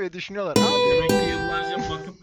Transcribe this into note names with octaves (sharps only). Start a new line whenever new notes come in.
B4
G4